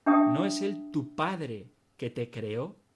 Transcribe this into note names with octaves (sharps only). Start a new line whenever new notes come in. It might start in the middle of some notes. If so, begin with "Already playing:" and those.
D4 G4 E5 G5 A5 D#6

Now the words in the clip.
¿no es él tu padre que te creó,